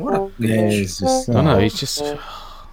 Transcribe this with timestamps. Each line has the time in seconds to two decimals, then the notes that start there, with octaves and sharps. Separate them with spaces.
0.08 G3
0.56 F3
1.03 C4
1.51 A#3
1.98 D3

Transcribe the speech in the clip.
What a Yeah, bitch. it's just. I know. He's just.